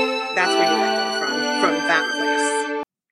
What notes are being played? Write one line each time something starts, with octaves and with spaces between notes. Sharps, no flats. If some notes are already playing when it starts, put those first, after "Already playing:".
Already playing: C4 A4 E6
A3 E4 G4 F#6
F#6
B3 D4 A4
G6
D4 A4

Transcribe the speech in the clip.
that's where you let go from, from that place.